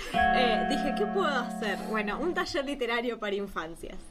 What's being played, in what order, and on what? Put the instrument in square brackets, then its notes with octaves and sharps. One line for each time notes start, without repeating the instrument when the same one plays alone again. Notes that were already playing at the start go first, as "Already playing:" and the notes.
[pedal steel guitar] F#3 A3 F#4 [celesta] F5 F#5 G#6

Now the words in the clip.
eh, dije, ¿qué puedo hacer? Bueno, un taller literario para infancias.